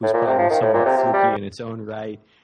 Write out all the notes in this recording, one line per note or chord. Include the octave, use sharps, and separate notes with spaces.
A2
A#2
C3
F3
D#3
A2
A#2
C3
C3
G3